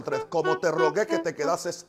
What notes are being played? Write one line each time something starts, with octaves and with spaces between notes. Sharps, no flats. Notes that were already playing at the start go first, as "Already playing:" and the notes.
A4
F#4
F#4
E4
C#4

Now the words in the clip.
3, como te rogué que te quedases